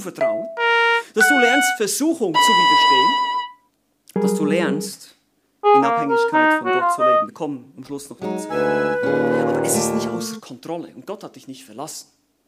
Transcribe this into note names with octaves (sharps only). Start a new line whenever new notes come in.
E5
A#4
F#5 F#6
B5
F#3 G3 G#4 A#4
G#4
A#3
A#4
D#4
F#4
F4
D#5
F#3 G#3 D#4
D2 B4 G#5 E6
D#2 A#2 C#4 G#4
A3 A#3